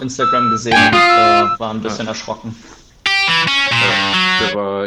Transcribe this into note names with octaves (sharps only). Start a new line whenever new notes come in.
E6
D4 G5 G#5
F4 D#6
E6
G4
E3
C#4
A#2
G2
F#3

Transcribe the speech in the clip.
Instagram gesehen und äh, war ein bisschen ja. erschrocken. Ja, der war